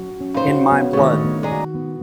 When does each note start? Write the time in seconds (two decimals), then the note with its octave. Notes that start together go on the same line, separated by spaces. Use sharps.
0.34 C#3 D#4 C5
0.93 D2 A3 C#5 D#5
1.43 G#3 G#4 D5 D#5 A#5